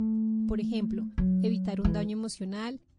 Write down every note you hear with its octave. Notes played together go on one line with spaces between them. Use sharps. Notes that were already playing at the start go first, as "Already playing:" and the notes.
Already playing: A3
F#3
E3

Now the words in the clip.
Por ejemplo, evitar un daño emocional,